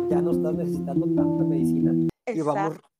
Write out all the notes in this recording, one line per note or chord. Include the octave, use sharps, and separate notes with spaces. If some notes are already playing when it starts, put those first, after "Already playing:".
Already playing: F4
F3
C4
F3
F4
E3
D4
E3
B3
E3